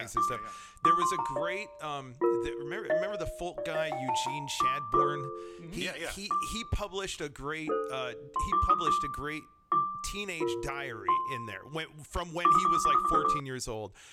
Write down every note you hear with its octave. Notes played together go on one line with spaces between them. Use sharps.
D6
D6
C6
A#5
D5
F4 A#4
D#5
D5
D#5
G5
A5
A#5
D6
F4 A4 C5 D6
D6
D4 A4 C5
C6
D6
D#6
D6
D6
F4 A#4
C6
D6
D#6
D6
D#6
D6
D#6
D6
D4 A4 C5 D#6
D6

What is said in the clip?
and stuff, yeah, yeah. there was a great. Um, the, remember remember the folk guy Eugene Chadbourne. Mm-hmm. He, yeah, yeah. He he published a great. Uh, he published a great teenage diary in there when, from when he was like 14 years old.